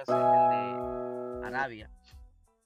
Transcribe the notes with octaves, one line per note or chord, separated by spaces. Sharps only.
B2 E5 G#5